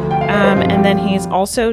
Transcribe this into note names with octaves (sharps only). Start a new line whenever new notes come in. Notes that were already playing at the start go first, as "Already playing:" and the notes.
Already playing: D2 D3 F3
G5
F5
D#5
C5
G#1 G2 F3 F4
G4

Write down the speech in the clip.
Um, and then he's also